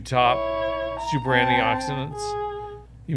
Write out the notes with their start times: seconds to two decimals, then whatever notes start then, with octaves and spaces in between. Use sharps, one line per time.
0.19 E4 C#5
0.99 A#5
1.28 C4 A5
2.13 G#4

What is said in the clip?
top super antioxidants. You